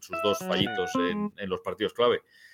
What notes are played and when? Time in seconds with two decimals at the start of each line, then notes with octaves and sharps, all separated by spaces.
0.13 E5
0.41 F#3
0.67 F#5
0.95 C4
1.09 G#3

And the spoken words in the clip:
sus dos fallitos en, en los partidos clave,